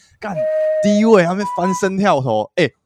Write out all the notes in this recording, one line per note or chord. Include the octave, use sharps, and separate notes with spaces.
D#5
B5
B5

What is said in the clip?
干。低位，他们翻身跳投，哎，